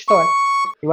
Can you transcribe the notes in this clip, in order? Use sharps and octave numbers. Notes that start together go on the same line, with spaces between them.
C#6